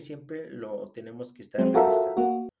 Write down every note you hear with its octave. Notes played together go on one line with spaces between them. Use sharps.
F#3 G#3 C4
F4 F#4 A4 A#4 E5
A#3 F#4